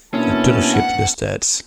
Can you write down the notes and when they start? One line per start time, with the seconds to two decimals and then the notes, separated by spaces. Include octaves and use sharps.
0.14 B2 A#3 C#4 D4 E4 A5
0.73 F#5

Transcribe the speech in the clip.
In het turfschip destijds.